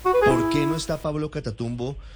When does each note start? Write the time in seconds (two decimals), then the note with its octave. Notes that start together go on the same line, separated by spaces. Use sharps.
0.06 F#4
0.14 B4
0.22 G#4
0.30 E4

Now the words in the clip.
¿Por qué no está Pablo Catatumbo